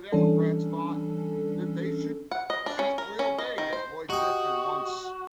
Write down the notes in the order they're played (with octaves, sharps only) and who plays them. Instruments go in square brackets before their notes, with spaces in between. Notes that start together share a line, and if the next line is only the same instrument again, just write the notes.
[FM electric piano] E3 G3 C#4 D4 A4
[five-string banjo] F#5
D#5
D4
C#4
A#4
C#4
D#5
D#3
C5
[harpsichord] D#4 G5 [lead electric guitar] F#4 [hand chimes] G4 D#6